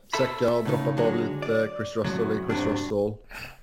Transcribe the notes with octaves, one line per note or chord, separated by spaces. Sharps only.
A4 E5 B5
A2 C#3 D#4
D3 F#3 G#3
D5
C2 F#2 A2 F#3
G2 C3 F#3 D4